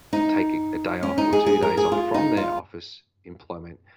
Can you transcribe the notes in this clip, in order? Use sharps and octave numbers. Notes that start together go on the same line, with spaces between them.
D#4
C#4
D#4
G#4
G#4
A#4
G#4
F4
D#4
F4